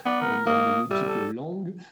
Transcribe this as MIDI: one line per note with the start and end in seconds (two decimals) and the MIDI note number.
0.06 0.38 59
0.06 0.20 74
0.21 0.44 70
0.46 0.81 58
0.46 0.83 87
0.91 1.31 55
0.91 1.02 76
1.08 1.27 69